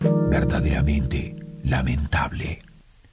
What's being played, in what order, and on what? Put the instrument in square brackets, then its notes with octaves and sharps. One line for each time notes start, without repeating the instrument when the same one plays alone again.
[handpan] D#3 F3 G#3 A#4 D5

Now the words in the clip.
Verdaderamente lamentable.